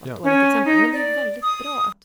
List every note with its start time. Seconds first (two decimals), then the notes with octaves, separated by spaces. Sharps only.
0.24 C#4
0.64 D#4
0.92 D5
1.41 D#6